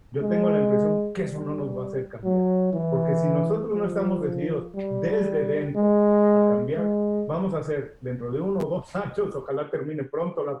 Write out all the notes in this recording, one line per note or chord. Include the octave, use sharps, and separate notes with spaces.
G#3
G3
F#3
E3
F3
G3
G#3
G#3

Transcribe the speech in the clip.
Yo tengo la impresión que eso no nos va a hacer cambiar. Porque si nosotros no estamos decididos desde dentro a cambiar, vamos a hacer dentro de uno o dos años, ojalá termine pronto la